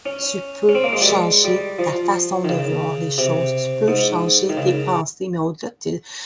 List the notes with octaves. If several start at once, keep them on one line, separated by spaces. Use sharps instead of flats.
C#4
C#4
C4
A#3
G#3
G3
G#3
G3
F3
D#3
C#3
C3
G#2
D#3
C#3